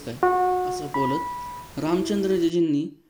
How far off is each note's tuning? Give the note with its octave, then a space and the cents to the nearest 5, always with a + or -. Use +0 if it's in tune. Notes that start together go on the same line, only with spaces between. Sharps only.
F#4 -25
B5 -15
E4 -15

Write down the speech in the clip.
काय? असं बोलत रामचंद्रजीजींनी